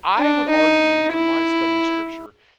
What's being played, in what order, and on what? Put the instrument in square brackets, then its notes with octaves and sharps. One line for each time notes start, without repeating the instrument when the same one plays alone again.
[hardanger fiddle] D4
D#4
E4